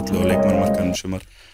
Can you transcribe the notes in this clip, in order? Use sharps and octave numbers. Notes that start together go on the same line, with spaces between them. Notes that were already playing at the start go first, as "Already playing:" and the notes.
Already playing: C2
G#3
C#5
C2 D#5
C#5
G#3 C5 F5
D#5
C#2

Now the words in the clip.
allu á leikmannamarkanum sumar,